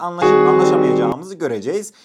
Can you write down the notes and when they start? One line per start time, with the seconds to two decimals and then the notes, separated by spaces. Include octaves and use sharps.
0.22 D#3 G3 C4 F#4 G#4
0.61 D#3 G3 C4